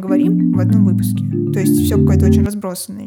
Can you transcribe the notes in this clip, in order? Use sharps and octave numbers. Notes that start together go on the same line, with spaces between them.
B3 D4
F3
B3 D4
A2
G3 B3
A2
G3 B3
D3
A3 D4 F4
D3
A3 D4 F4
F2
D3 A3 C4 G4
F2
D3 A3 C4 G4